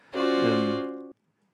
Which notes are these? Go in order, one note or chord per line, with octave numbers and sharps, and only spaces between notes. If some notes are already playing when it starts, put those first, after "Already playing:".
C#4 F4 F#4 C5 D5